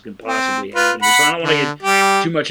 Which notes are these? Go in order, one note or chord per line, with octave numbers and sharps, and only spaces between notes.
C4
F4 B4
F#5 B5
D3
G3 G4